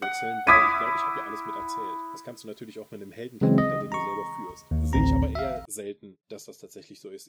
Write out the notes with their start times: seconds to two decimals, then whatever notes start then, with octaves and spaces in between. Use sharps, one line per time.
0.02 F#5
0.47 E4 D6 D#6 G#6 B6 D#7
3.41 C#3 E3 F#3 G#3 C4
3.58 D#5
3.92 A#5 C#6
4.71 D#2
4.93 A1 D2 C4 A#5
5.35 E5 F5